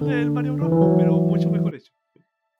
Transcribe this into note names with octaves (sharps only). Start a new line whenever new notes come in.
D3
E3
E3
F#3